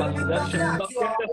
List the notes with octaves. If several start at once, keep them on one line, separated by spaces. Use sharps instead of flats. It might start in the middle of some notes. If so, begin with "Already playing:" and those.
Already playing: F#2 D3
F6
E3 A6